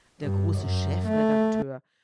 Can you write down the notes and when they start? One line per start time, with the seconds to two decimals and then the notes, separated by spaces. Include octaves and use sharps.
0.22 G2
0.58 F#2
1.06 A3